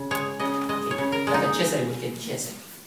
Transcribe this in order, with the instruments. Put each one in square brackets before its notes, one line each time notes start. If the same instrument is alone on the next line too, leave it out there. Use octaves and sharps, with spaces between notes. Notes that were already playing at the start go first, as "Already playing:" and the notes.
Already playing: [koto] C#3
G#3 C#5
C#3 D#5
G#3 D#5
C#5
C#3
A#4
G#3
D#4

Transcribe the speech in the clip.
Ok? Date a Cesare quel che è di Cesare.